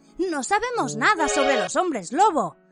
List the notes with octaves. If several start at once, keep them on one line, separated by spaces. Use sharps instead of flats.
D3
G#4 C#5 D#5 F#5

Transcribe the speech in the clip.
No sabemos nada sobre los hombres lobo.